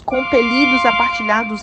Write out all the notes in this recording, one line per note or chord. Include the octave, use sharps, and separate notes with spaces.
F5 C6 D6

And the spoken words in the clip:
compelidos a partilhar dos